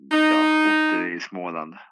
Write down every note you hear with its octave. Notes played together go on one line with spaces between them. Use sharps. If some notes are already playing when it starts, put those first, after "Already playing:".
D#4